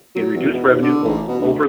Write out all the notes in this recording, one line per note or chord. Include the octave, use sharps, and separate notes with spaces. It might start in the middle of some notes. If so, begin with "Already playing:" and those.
F#3
E2
B2
D#2
D3
A1
B2
D2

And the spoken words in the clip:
in reduced revenue over